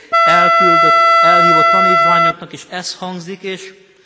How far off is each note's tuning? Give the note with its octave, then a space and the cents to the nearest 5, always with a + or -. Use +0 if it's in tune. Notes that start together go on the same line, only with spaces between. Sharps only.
E5 +30